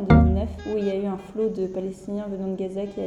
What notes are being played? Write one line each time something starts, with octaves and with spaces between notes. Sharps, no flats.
G#1 D#2 A#3 F5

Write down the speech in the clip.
2009, où il y a eu un flot de Palestiniens venant de Gaza qui a